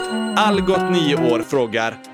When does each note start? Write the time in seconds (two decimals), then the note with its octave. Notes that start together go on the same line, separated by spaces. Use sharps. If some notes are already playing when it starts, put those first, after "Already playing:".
Already playing: F#4
0.10 A3
0.31 G#3
0.44 G#3
0.53 F#3
0.74 F#3 F#4
1.02 E3
1.17 E4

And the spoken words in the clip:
Algot, 9 år, frågar